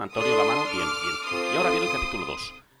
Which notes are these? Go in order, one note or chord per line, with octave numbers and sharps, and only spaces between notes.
D4 A4 C6 D#6
D6 F6
C4 F4 A4 C6 D#6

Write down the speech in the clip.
Antonio, la mano. Bien, bien. Y ahora viene el capítulo 2.